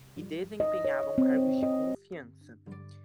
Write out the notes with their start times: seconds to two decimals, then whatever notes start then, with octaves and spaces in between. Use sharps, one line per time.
0.60 D#5
0.85 C#5
1.18 C4
1.63 D#5